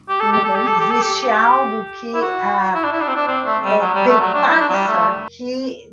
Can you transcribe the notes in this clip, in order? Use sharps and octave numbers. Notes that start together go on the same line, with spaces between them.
G4
A4
G4
A4
G4
A4
G4
A4
G4
G4
E4
F#4
E4
D4
E4
D4
C4
D4
C4
A3
G3
F#3
G3
A3
F#3
D4
E4
D4
F#3
G3
A3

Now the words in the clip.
Uhum. Existe algo que ah, é, perpassa, que